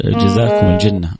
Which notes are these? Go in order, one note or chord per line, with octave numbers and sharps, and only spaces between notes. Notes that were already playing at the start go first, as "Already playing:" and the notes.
A#3
G#3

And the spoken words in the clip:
جزاكم الجنة.